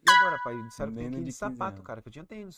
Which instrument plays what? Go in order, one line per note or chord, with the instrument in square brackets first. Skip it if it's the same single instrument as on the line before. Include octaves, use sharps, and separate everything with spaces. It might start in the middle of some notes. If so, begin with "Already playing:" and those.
[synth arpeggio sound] B5 F#6 G#6